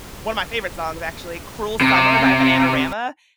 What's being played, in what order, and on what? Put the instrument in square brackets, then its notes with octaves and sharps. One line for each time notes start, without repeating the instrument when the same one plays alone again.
[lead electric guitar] C3